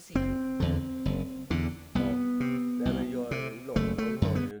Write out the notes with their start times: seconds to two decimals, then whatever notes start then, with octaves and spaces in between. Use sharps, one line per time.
0.15 F#1 C4
0.60 E2 D3
1.05 F#1
1.50 E2 D3
1.95 C2 B3
2.40 C3
2.85 C2
3.31 C3
3.76 F#1 A3
3.98 A3
4.22 F#2 D3
4.35 B3